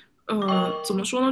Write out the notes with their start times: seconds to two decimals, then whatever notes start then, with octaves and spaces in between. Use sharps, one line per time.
0.42 D6
0.48 A#4 D#5 G5 C#6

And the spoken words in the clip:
呃，怎么说呢？